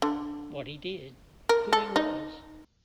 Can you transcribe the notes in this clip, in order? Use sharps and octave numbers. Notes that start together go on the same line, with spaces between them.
D3
A#4
A4
D#4